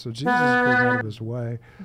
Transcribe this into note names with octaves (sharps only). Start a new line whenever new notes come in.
B3